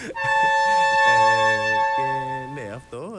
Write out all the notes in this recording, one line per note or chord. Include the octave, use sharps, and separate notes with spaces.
C#5 A5